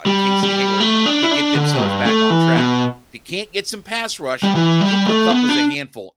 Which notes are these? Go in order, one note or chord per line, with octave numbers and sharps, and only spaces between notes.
G3
G3
A3
D4
E4
D4
D3
G2
A3
E3
B2
G3
E3
G3
A3
B3
D4